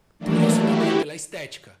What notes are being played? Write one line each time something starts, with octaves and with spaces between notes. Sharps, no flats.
D#3 E3 F#3 A3 A#3 D4
E4 F#4 G4